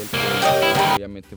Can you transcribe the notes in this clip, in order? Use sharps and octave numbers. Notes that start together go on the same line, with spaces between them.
C2 A#3
G4 C#5 D#5
E4
D#2 D3 D#3 G3